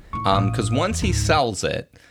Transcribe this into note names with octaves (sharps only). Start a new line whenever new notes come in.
A2 D#4 C#6
A1 A2 F5 D#6
E2
G#1 C#2 G#2 D#4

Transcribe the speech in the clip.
because once he sells it,